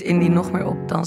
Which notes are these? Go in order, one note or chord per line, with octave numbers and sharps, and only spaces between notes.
F3
F#2 F#3 B3
C#3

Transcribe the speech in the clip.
Indy nog meer op dan